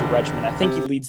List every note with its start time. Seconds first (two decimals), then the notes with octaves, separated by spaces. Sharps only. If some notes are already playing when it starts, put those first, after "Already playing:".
Already playing: F1 E2 D3
0.61 C3